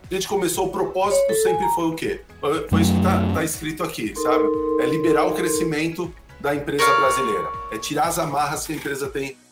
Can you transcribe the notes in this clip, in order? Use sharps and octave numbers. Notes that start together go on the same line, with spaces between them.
C#5
A4
G#5
A#5
F#2 F#3 A3
D#4 A4 A#4 C6
A#4 C#5 D5 F5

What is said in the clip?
A gente começou, o propósito sempre foi o quê? Foi isso que tá, tá escrito aqui, sabe? É liberar o crescimento da empresa brasileira. É tirar as amarras que a empresa tem